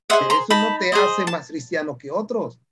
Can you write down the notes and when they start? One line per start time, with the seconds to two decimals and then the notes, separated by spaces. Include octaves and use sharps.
0.10 G#4 C5 D#5 E5 F#5
0.30 A#5 C6
0.50 D#4 A5 B5
0.92 G#4 C5 D#5
1.27 A5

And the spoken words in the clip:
pero eso no te hace más cristiano que otros.